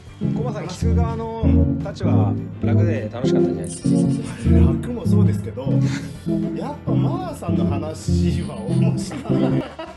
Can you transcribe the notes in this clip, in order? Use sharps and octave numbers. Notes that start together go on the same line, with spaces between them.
C#3 E3 G#3
E2 C#3 F3
E2 C#3 E3 A#3 C#4
G#2 E3 G3 A#3 C#4
G#2 G3 A#3 E4
E3 G3 C4 F4
C#3 F3 A#3 C#4
E2 C#3 F3 A#3 E4
G#2 F3 G#3
C3 E3 G#3 C#4
E3 G#3 E4
C3 E3 G#3 C#4 E4
G2 F3 G#3 E4
F2 C#3 F3
C3 F3 G#3 E4
C#3 G3 C4 E4